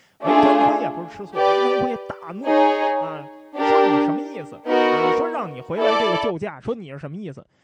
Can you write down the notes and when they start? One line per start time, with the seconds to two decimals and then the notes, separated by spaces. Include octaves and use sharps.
0.22 A3 D4 F4 G#4
1.34 G4 B4 D5
2.44 D#4 G#4 C#5
3.56 D4 G4 A#4
4.66 B3 D#4 F#4 A#4
5.77 E4 A4 D5